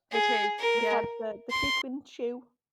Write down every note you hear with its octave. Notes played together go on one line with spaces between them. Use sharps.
G#4
A#4
C6